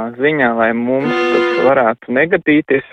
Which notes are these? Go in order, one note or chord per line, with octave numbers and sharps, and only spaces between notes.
B3 F4